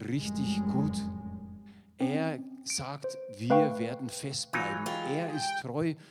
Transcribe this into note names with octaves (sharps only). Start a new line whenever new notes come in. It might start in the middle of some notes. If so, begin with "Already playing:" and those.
F1 F#2 A2 G3 G#3
C4 C#4
D7
C5
A3 B4 F5 G5 C#6
E3 F#3 D#4 F4
G#3 F4 G4
G#4 G5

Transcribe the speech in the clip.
richtig gut. Er sagt, wir werden festbleiben. Er ist treu